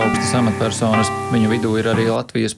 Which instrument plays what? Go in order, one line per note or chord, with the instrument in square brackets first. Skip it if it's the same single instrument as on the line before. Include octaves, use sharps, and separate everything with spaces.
[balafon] G3 A#3 [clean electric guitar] G4
[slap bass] G2 C3
[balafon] A3 F5 C6 [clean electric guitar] G4
[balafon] D#4
[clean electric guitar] B1 A2 E3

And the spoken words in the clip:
augstas amatpersonas. Viņu vidū ir arī Latvijas